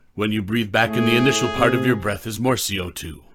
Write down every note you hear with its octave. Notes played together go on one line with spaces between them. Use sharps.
A2 A3 G#4
C3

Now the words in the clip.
When you breathe back in the initial part of your breath is more CO2.